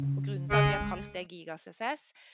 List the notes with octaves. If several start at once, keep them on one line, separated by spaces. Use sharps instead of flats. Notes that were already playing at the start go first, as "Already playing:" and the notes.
Already playing: C#3
C#3 G#3
A3
G#3